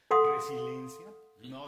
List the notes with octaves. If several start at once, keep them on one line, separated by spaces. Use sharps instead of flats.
A4 F5 F#5 C6 D#6